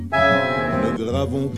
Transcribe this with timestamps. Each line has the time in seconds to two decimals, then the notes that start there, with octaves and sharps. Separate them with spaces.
0.13 C#3 E5 G#5
0.32 C4
0.51 D#2
0.71 C4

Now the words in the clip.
Ne gravons